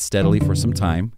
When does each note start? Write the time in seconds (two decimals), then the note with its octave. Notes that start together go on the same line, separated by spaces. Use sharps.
0.22 G1 E3
0.41 F#2 B2 D3 B3